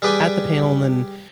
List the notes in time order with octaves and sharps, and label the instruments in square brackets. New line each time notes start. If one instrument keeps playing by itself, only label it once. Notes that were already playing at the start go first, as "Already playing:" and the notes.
[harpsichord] G3 G#4 B4 D5 G5 G#5